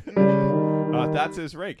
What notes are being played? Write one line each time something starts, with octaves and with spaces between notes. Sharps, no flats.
C#3 G3
D#3
D#3